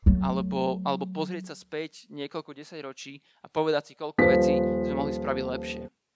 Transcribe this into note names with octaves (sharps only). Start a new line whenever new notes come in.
F#3 A3
D#1 F3 B4 B6